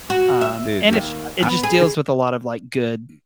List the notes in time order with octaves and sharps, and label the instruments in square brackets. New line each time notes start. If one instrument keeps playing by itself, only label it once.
[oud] F#4
E5
D#2
B3
G#4